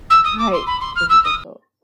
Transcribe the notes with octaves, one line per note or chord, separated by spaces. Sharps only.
E6
D#6
D6
C6
B5
C6
F6
E6
D#6